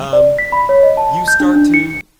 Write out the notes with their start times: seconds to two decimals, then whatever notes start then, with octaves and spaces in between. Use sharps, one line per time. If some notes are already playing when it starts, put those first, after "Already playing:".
0.13 D5
0.39 B6
0.52 B5
0.69 C#5
0.83 D#5
0.97 A5
1.28 G6
1.40 D4
1.56 D4
1.74 C#7